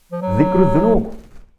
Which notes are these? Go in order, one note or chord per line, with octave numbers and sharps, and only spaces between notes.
F3
F#3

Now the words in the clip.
zikrul dzunub.